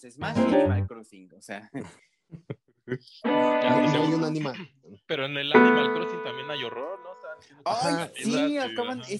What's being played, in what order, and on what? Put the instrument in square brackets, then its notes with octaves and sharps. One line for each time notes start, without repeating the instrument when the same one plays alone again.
[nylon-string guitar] D#3
G#3 A#3 C4 E4 C5
D4 D#4 F4 G4 C#5 D5
G2
[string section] B3 D4 [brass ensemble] D#5
[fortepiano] A3 B3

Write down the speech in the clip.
Smash y Animal Crossing. O sea, Ya, no, hay un animal. Pero en el Animal Crossing también hay horror, ¿no? Ay, sí, acaban,